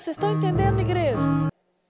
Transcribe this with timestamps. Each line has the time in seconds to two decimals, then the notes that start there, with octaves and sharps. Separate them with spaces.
0.18 D#3
0.52 C2 A2
1.11 D#3 C#4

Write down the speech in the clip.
Vocês estão entendendo, igreja?